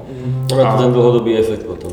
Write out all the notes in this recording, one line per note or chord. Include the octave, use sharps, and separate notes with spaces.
C3
C3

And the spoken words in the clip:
Mm-hmm. Má to ten dlhodobý efekt potom.